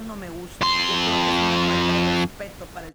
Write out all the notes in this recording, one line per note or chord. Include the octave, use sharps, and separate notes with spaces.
F2 C6